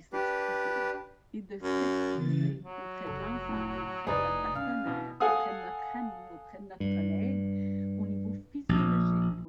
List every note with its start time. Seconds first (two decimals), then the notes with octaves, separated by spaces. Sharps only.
0.13 D4 G4 B4
1.63 F#2
2.11 C#3 E3 A6
2.65 F#3
3.06 F1 A4
3.49 A2
4.07 F1 D#4 E4 G#4 B4 D5
4.55 C#4 F5
4.85 B2 E3
5.20 A4 F5 F#5 G#5 D#6
6.80 G2
8.69 A#1